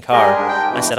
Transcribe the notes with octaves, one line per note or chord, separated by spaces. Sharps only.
G3 G#3 G4 G#4 A#4 D#5
G#2 G#3 D4
G5
G2 B2 E3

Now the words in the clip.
car. I said,